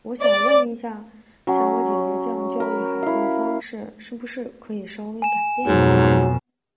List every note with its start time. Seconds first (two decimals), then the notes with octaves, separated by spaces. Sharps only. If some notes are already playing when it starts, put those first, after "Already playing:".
0.22 D5
1.47 F#3 C#4
2.60 A#4 B5
3.03 E4 F5
5.22 G#5 E7
5.67 F2 G#2 B2 F#3